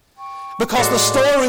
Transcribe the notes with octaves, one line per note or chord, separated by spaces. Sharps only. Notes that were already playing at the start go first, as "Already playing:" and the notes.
G5 C#6
A2 G#3 F#4 A4 C#5 D5 D6 C7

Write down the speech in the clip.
Because the story